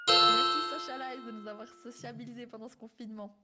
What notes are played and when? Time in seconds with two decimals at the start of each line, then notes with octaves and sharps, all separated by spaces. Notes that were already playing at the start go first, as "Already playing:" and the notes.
0.08 F4 A4 C5